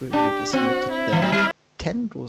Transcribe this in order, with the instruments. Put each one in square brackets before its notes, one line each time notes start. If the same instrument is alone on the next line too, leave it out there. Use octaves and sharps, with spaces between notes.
[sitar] D4 [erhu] G4
[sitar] C4 [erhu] F#4
[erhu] E4
[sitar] E3
F#3
G3